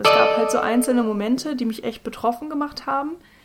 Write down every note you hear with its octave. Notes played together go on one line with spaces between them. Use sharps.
A4 D5 D#5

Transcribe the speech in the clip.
Es gab halt so einzelne Momente, die mich echt betroffen gemacht haben.